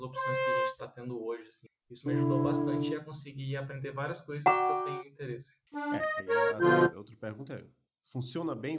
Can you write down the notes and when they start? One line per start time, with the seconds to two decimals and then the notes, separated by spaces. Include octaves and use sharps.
0.16 C5
2.06 D3 E4
4.46 F#4 D5 F#5 G5 A#5
5.74 D4
5.99 D#5
6.29 A#4 C#5
6.61 B2 D3 F3 F4 G6